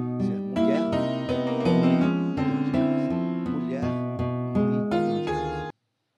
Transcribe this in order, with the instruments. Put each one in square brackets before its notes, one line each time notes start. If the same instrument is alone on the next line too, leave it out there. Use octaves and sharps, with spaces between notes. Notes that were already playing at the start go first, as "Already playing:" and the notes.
Already playing: [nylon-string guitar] B2 D#4
G3
[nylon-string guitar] A#3 [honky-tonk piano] E4
[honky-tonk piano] E4
[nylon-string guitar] C3 [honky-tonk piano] D#4
[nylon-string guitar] C3 [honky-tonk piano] B3
[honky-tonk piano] A#3
A#3
[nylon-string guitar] F3 [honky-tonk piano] B3
[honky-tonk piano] C4
[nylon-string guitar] G#3 [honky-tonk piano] C#4
[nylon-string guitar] D3 [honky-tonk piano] C4
[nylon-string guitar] C4 [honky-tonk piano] E4
[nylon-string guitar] F3
B3
B2
B2
G#3
[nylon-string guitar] D#3 [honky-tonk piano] F4
[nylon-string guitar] D2 [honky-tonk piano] G#4